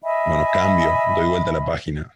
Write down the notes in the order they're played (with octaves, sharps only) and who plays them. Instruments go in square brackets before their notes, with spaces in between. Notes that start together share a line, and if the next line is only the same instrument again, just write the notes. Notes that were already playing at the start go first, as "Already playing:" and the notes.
[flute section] D#5 E5 G#5 B5